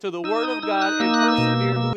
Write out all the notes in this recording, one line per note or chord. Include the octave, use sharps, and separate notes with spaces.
D#4 E6
D#6
D#4 E6
F#6
A#3 E6
F#6
E6
B2
A#3